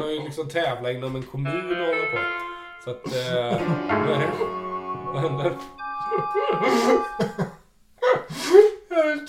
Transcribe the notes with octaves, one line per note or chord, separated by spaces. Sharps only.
E3
F3
A4
F4
F3 C#4 D4 F#4
G#2 G#3 A3 F5 C#6
G#5 D6 G6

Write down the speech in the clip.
de ju liksom tävla inom en kommun och hålla på. Så att... Eh, vad är det? Vad händer? Jag